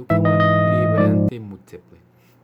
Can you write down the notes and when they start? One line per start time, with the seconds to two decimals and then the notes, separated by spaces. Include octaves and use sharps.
0.10 G#2 E3 E5
0.25 D#5
0.40 D#5
0.98 G#2 F3 D5